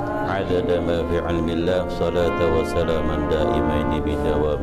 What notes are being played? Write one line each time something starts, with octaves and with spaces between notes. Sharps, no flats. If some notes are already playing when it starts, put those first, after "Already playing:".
Already playing: D3 G#3 D4 F4
B2 G#3 D4 F4
G#2 F3 B3 F4
F2 F3 A#3
F2 F3 G#3 D4 F4
F2 F3 G#3
A#2 F3 A#3 D4 F4
D3 G#3 D4